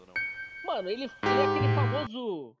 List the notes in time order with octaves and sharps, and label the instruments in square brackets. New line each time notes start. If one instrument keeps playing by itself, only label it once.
[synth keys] G6 [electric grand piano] C#7
[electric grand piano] G#2 G4
[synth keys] A2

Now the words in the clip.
ou não. Mano, ele, ele é aquele famoso